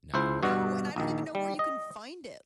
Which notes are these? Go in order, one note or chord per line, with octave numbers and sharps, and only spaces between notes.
C#2 E4 C5
G2 B2 F#4
A#1 D#3
G3
D#5